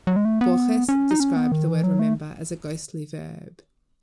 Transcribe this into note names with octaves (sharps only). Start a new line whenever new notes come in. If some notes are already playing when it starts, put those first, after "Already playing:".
F#3
G#3
A3
B3
C#4
D#4
C#4
B3
D#3
E3
F#3
A3